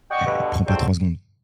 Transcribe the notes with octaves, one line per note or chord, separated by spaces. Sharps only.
D5 D#5 F#5 G5 C#6
G2 B2 D3
F2 G#2 D3 F#3 G3 C4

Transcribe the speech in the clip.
eh, prends pas trois secondes.